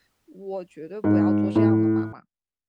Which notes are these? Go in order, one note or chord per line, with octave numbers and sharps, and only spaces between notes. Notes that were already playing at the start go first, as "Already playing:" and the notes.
G#2
A2